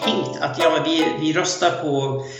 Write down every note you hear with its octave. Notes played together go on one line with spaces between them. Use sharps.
C4 D4 E4
F4 B4 D#5 E5
B3 G#4